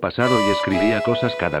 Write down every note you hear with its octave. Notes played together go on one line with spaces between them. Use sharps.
D5 B5
G#4 E5
B4